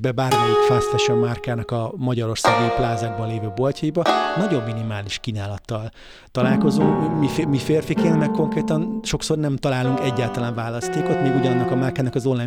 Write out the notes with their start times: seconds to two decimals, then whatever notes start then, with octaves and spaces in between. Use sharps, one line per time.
0.31 F#4 G#4
2.44 F3 A#3 A#4 D5
4.06 A3 D4 F#4 G#4
6.42 F3 F#3 G#3 A3 C#4 D4
6.80 F#2 B2 D3 G4 G#5 A#5
7.96 G3 A3 A4 A#4 C5 F#5
9.84 G2 B3
10.83 F3 F#4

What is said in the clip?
be bármelyik fast fashion márkának a magyarországi plázákban lévő boltjaiba, nagyon minimális kínálattal találkozunk. Mi, mi férfiként meg konkrétan sokszor nem találunk egyáltalán választékot, még ugyanannak a márkának az online